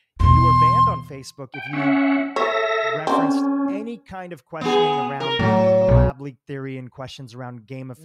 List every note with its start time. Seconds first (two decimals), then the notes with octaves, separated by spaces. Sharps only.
0.20 E2 B2 C6
1.54 G5
1.73 C#4 E5 F#5
2.36 A4 C#5 E5 A#6
3.07 D3 C4 C#4
4.61 B3 G#4
5.20 A#4
5.39 A2 F#3
5.89 B1